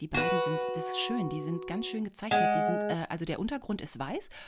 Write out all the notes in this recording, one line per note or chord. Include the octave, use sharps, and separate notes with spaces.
F#4 B4
G#3 F#5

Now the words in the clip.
Die beiden sind, das ist schön, die sind ganz schön gezeichnet. Die sind, äh, also der Untergrund ist weiß